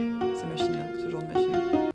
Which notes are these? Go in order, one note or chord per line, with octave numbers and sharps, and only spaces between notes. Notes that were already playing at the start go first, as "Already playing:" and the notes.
Already playing: A#3
F#4
F4
F#4
F4
D#4